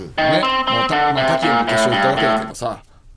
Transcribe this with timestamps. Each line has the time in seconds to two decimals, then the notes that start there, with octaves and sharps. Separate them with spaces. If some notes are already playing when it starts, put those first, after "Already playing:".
0.18 D#3
0.43 C4
0.67 C4
0.92 D3
1.17 C3
1.43 A#2
1.68 A2
1.92 G2
2.17 A2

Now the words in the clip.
ね、もうた、まあ、タキオンが決勝行ったわけだけどさ、